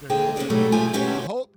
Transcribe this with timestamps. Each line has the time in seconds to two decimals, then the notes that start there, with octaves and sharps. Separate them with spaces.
0.10 D2 D3 A#3 G#4 C5 G5
0.36 C#4 D4 G#4 A#4 D5
0.50 G#2 B2 F#3 G3 A3
0.72 F3 F4 G4 E5 G#5
0.93 G#3 B3 C#4 F#4 G4 C#5